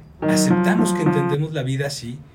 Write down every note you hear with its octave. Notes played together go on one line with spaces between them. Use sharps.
D#3 F#3
F3
F3
F3